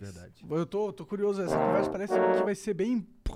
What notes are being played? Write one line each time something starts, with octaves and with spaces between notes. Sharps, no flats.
D#2 C3
F#3 G3 A3 A#3 D#4 F#4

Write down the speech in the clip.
verdade. Eu tô, tô curioso, essa conversa parece que vai ser bem